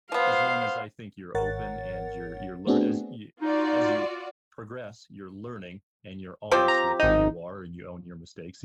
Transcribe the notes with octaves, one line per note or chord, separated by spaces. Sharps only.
F3 B3 C5 F5
G#1 A#4 C#5 F#5 A6
A3 B3 C4 D4 F#4 G#4
D#4 F4 F#4 D5
F3 C4 G4
A#5
G#1 D#4